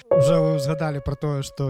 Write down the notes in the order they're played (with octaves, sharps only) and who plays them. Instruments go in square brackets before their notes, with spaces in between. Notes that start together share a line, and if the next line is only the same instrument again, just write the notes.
[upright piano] C#5